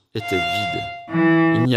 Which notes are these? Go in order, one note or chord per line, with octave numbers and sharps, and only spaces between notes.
F5
E3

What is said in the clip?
était vide. Il n'y